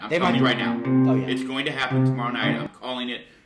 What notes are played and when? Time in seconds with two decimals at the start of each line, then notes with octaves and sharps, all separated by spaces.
0.23 A#2
0.33 C3
0.59 A#2
0.85 C3
1.90 C3
2.42 A#2 D3